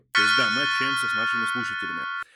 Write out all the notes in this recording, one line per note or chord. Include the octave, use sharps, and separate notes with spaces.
C#6 F6 F#6 A6 B6 C#7